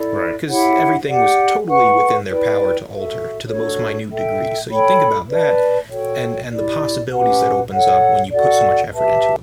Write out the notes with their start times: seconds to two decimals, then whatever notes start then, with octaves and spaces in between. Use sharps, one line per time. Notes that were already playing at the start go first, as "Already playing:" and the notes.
Already playing: E4 A4 D5
0.46 E4 G4 C#5 F#5
1.06 G4 D5 F#5
1.67 B4 F#5 C#6
2.27 E4 B4 D5 G5
2.88 F#4 A4 E5
3.49 D4 F#4 A4 C#5
4.10 A4 E5 G5
4.70 A4 C#5 G5 B5
5.30 B4 D5 A5
5.90 F#4 A4 C#5 G5
6.51 E4 G4 D5
7.11 C#4 G4 B4 F#5
7.72 A4 C#5 F#5
8.32 F#4 A4 D5 F#5
8.93 G4 B4 E5 A5